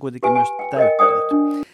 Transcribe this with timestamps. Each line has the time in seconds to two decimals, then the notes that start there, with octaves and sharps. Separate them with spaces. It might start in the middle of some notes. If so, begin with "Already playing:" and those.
0.23 G4 B4 G#5
0.35 G#5
0.59 G5
0.76 A#4 D#5 G5
0.99 A#4 C5 D5 G5 D#6
1.31 D4